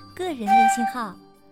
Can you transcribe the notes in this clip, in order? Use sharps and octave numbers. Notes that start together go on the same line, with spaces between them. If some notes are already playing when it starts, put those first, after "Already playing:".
G5